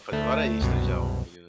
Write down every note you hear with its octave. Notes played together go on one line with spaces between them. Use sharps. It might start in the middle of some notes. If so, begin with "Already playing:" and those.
D2 A3
C2 F#2 B2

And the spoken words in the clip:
fazendo hora extra já o é. menino